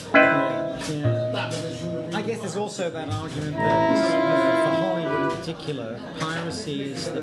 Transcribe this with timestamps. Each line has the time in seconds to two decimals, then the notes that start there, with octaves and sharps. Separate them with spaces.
0.14 C#4 E4 B4 C5 D#5 E5
1.04 A#2 D#5
3.55 A1 E4 A#5
3.89 C#4 F4
5.04 F4 G4 B4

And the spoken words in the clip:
You know yeah, I mean? Yeah. I guess there's also that argument that uh, for Hollywood in particular, piracy is the